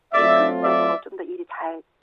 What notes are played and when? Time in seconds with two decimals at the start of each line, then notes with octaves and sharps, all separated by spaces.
0.13 F#3 A3 C4 F4 D5 E5
0.61 D5 E5